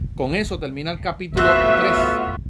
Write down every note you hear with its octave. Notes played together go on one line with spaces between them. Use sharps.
A2 A3 B3 C4 F4 F#4 E5 F#6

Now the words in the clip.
con eso termina el capítulo 3,